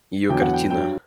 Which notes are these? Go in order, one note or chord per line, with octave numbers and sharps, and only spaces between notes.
E2 D3 F#3 G5
F#5
G5
G2 F#3 G5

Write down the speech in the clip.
ее картина—